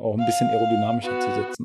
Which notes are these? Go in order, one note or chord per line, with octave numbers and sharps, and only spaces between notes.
F5
B3 F#4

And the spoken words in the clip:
auch ein bisschen aerodynamischer zu sitzen.